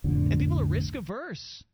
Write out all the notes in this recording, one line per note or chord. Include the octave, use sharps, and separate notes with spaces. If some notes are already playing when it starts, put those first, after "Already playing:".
B1 F2 A2 D3